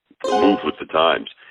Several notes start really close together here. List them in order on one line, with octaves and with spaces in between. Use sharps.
C5 G#4 F#5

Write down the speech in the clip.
move with the times.